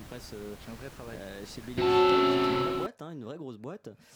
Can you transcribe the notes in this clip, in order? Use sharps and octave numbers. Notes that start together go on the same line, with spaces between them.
C3 C#4 F#4 A5 E6